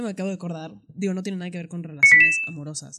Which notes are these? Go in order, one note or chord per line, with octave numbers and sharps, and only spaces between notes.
C#7
B6
E7